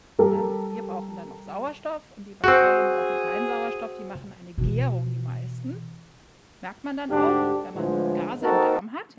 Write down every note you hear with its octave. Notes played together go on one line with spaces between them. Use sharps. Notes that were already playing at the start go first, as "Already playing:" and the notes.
G3 G4 A4 A#4
C4 F#4 G#4
B2 E3
D2 G#2 D3 D4 G4
A2 D3 E3 F3 G#3
A#3 C4 D#4 F#4 A4 A#4